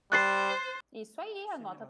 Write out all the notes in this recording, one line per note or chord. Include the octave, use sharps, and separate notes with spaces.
G3 C5 F#6 A6 C7